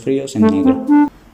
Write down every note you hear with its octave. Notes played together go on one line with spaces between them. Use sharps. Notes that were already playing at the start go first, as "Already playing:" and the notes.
A3
C4
D4